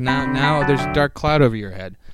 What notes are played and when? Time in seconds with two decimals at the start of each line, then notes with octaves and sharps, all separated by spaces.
0.08 C4 G5 B5
0.26 D3
0.43 B3 G5 B5
0.61 F#3 F#5 A5
0.78 D3 E5 G5